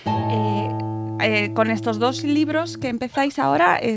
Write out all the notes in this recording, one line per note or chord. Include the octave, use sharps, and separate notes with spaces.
A2 D#5 G#5 A5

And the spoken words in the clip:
Eh, eh, con estos dos libros que empezáis ahora,